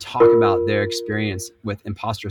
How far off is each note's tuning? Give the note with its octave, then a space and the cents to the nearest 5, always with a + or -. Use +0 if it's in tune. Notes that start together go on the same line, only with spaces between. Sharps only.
F4 +0 A#4 +0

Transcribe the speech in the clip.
talk about their experience with imposter